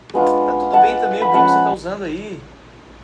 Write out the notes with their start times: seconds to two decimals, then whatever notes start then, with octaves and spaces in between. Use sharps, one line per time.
0.14 G#3 B3 D4 F4
0.73 F#5 A5
1.22 B5
1.33 F3 G#3 C#4 F#5 A5